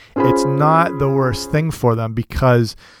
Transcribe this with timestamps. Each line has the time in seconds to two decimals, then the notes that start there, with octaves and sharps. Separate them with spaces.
0.16 C#4 F4 G#4 C5 B5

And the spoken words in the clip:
it's not the worst thing for them because